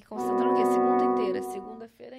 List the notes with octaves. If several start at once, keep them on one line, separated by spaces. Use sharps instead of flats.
C2 B3 F#4